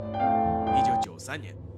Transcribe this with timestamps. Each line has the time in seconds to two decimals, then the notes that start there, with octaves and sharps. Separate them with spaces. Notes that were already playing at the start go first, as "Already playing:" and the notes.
Already playing: A1 D5
0.14 G5
0.20 A2 A3 C4 F5
0.67 A1 G5